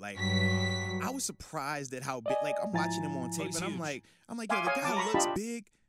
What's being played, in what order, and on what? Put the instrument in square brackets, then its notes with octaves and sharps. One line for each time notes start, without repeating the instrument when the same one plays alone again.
[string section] G2 F#3 B6
[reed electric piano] D5 D#5 G#5
G#2 F3 E4 G#5 A#5 A6
[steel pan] E5 F5 G#5 C6 D6
C#5 F5 G#5 C#6 D#6
A5 D6
A#5 B5 C#6
D4 F4 G4 D#5 A5 B5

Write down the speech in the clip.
Like, I was surprised at how big. Like, I'm watching him on tape, he's and I'm like, I'm like, yo, the guy The- looks big,